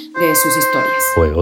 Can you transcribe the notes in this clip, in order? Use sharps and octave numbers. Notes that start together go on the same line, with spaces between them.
C5